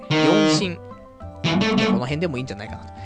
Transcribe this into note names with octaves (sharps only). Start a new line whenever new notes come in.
D#3
E3
A3
A3